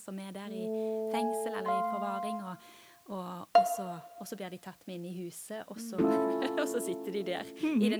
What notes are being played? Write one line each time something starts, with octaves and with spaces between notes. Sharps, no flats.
A3
G#5
F5 C6
F5
A3 C#4 E4 F4 A4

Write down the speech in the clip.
som er der i fengsel eller i forvaring? Og, og, og, så, og så, blir de tatt med inn i huset, og så, mm. og så sitter de der mm. i det